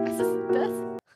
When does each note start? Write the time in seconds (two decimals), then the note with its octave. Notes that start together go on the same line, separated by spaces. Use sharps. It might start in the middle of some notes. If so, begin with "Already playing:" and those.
Already playing: A#2 E4 G4
0.19 F#4 A#4
0.49 A#2 F#4 A#4